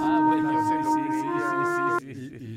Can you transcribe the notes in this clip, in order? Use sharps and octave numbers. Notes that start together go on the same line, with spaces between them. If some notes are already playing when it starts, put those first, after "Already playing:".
Already playing: D#4
F4